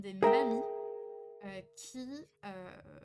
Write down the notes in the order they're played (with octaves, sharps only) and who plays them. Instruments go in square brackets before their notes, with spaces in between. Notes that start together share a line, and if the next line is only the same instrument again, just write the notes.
[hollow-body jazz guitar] G#4 A#4 E5 G5